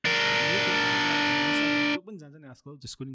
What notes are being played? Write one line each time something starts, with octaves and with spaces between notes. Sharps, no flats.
D4 A#4